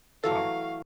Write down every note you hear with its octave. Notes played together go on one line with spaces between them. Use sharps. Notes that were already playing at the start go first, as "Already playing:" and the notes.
E3 F#3 A3 A4 F5